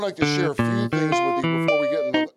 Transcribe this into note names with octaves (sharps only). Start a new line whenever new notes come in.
D3
A#2
D#3
F4
E3
D5
D#4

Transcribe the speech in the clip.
like to share a few things with you before we get in the,